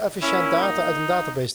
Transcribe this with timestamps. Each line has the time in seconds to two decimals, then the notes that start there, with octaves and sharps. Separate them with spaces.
0.22 A#2 A#3 C#4 E4
0.61 D#4